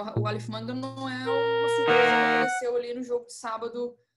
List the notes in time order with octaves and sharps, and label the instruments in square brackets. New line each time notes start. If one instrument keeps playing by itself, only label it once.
[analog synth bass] A#2
[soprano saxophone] A#4
[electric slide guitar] D#3 A#3 [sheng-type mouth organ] F#5